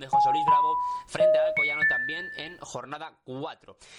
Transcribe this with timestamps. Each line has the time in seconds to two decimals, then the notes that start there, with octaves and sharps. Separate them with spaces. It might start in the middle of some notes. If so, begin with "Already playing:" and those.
0.13 G#5
0.48 B5
1.20 D#5
1.57 C#7
1.82 A6